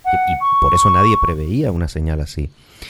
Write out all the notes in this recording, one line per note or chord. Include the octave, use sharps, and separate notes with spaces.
F#5
C#6